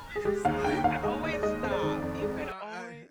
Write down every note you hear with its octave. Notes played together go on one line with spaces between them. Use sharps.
G#4
G#3 G4
D#2 F5
D3 G5
D#2 F5
G#3 D#5
D#2 D#5
D5
G#3 D#5
F2 C5
D5
D#3
F2
G#3